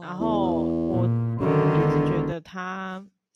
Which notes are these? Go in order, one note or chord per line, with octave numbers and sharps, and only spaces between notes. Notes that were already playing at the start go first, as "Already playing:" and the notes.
E2
A#2
F#2 D3 D#3
E1